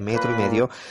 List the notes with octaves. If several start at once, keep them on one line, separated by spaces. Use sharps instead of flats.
A#2 A#3 B4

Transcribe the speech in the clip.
metro y medio